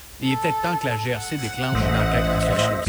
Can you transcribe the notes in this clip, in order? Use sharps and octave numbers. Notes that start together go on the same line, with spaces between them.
A4
F#5
A1 C5 D#5 E5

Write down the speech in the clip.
il est peut-être temps que la GRC déclenche hmm. une enquête nationale aussi.